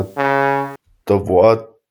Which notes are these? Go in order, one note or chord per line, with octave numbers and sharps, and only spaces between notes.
C#3